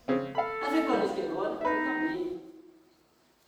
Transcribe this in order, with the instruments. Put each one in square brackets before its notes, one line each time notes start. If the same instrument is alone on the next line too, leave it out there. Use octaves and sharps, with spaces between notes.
[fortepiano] C#3 C4
[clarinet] A4 [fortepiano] F5 B5
[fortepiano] G3
[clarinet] D#4 [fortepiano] B4 E5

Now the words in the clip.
Everybody's getting on, but not me.